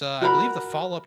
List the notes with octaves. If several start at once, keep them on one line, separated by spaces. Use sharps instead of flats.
F#4 A#4 A#5 B5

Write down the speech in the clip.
uh, I believe, the follow up